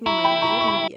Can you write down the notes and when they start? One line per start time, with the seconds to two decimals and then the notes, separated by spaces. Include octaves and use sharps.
0.06 E4 A#5 C#6
0.24 G5 B5
0.42 A#5 C#6
0.60 C#6
0.68 B5